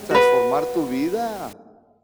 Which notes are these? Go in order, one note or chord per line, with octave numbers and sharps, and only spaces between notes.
F#4 B4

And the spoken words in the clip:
transformar tu vida.